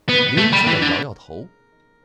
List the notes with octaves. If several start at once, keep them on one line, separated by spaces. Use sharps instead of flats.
B3
A3
G3
E3
D3